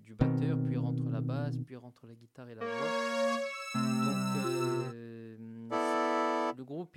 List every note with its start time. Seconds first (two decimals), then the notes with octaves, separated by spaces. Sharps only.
0.21 B2 D#3 C4
2.61 A#3 C#5
3.41 E6 C#7
3.74 C3 A3
4.10 G3
4.44 F4
5.71 B3 E4 A4 D5